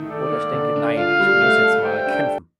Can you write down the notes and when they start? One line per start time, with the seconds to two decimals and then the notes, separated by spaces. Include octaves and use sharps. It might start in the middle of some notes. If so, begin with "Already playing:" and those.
Already playing: D#3 A3 D#4
0.10 A4 D5
0.32 A#3
0.53 D3
0.76 D4
0.97 F4 F5
1.20 G3
1.40 A3
1.63 A4
1.85 C5 G5
2.06 D4